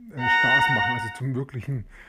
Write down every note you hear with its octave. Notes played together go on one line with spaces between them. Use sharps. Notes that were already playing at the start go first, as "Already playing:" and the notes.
F#5 A#5